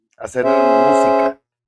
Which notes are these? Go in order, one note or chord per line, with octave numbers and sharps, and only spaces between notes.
C#4 G#4 C5 E5